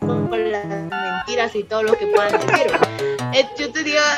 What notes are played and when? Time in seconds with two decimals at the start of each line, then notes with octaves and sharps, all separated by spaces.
0.02 G#2 D3 E3 G#3
0.26 F4
0.63 E3
0.92 F#5 A5 F6
1.28 G#4
1.88 G#4
2.17 D#5
2.29 E4
2.41 C3
2.56 D#4
2.68 B4
2.84 A2
2.99 C#3
3.19 B2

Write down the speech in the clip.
las mentiras y todo lo que puedan decir. Eh, yo te digo,